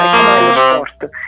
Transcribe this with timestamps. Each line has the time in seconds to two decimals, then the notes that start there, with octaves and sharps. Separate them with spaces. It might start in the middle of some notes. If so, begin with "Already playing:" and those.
Already playing: F3
0.12 A#3
0.34 C3
0.56 C3